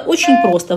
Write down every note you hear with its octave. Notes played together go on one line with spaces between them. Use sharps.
F4